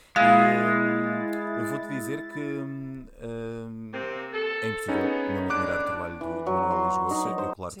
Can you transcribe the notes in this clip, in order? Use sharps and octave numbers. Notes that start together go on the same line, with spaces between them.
G#3 E4 F5 A6
C3 A#3 C4
A4
B3 C#4 D#4 G#4
A2 D3 D4 D6 F#6 D7
E3
F#3
C6
D#4
C5